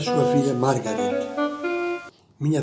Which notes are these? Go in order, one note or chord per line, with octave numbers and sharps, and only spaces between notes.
B3
A3
B3
C#4
D4
F4